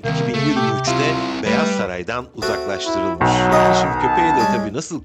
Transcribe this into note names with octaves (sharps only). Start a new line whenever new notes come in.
C2 C3 D#3 A#3
C#3 A3
C3 G4
C4 E4 F4
G3 A3 B4
A3 C4 F#4
E4
B1 B2 F#3
D#2 D#4 D#5
A5
G3 G#3 C#4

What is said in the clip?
2023'te Beyaz Saray'dan uzaklaştırılmış. Yani şimdi köpeğe de tabii nasıl